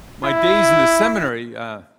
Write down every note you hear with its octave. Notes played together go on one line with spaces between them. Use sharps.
E4